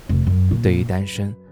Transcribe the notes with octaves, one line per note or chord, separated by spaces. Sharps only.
F1
F#2
A#2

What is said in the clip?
对于单身、